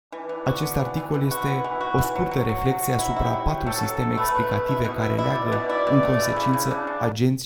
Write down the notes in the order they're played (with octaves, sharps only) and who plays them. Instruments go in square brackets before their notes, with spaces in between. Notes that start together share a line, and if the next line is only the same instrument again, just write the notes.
[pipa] E3 [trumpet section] D4
[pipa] E3
F#4
B3
E3
E3
[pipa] E3 [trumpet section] E4
[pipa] F#4
B3
E3
F#4
E3
[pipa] F#3 [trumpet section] F#4
[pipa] F#3
F#3
F#3
F#3
E4
[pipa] E4 [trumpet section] G4
[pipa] F#3
F#3
[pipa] F#3 [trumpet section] A4
[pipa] F#3
F#3
[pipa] A3 [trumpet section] B4
[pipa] A3
B2
E4
B2
E4
[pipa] E4 [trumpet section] D5
[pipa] B2
B2
[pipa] E4 [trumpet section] D5
[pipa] B2
A3
[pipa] C#3 [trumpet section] E4
[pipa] C#3
C#3
[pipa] C#3 [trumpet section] D4
[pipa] C#3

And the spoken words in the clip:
Acest articol este o scurtă reflexie asupra patru sisteme explicative care leagă, în consecință, agenți